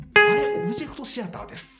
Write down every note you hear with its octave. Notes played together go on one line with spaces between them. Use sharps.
G#4